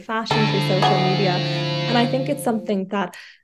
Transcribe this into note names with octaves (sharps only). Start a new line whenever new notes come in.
A2 D3 F3 A4
F#3 G#4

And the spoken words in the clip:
fashion, through social media. And I think it's something that